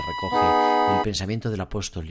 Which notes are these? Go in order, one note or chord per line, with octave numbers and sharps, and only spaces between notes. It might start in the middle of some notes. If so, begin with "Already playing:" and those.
Already playing: B5
B3 D#4 G#4